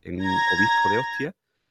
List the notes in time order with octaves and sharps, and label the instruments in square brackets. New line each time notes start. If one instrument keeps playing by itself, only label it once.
[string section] A#5 G#6 A#6